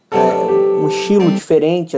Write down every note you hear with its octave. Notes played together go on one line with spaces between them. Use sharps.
C3 F#3 B3 D4 A4
A4
G4
C3 G3 C4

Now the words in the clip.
é, um estilo diferente